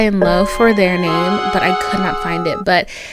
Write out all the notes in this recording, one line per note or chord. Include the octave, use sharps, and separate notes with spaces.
F#4 D5 G#5 C6
G#4 F#5 E6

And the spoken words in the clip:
and low for their name, but I could not find it. But